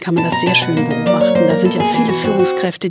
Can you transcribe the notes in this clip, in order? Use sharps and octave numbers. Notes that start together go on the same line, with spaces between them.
B2 A5
A#5
B2 A5
F#5
A#3
D#5
F#3 D5
C#5
A#3 C5
A#4
B2 A4
G#4
E3 G#4
F#4
C4 F#4
F#4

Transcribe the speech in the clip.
kann man das sehr schön beobachten. Da sind ja viele Führungskräfte,